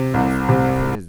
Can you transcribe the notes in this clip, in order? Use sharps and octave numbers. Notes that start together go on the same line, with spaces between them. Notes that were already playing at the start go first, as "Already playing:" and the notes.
Already playing: C3
C2
C3